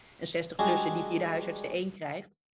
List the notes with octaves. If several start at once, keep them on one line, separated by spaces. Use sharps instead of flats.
G3 G#3 D4 F#4 G#4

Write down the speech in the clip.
een 60-plusser die via de huisarts de één krijgt.